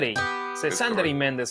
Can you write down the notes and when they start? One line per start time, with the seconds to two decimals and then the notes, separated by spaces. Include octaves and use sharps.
0.16 B3 G4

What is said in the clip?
Sandra y Méndez.